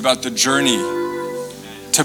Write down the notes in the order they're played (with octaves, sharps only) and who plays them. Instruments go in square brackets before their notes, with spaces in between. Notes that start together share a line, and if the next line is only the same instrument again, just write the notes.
[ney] F4 [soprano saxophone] B4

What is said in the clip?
about the journey to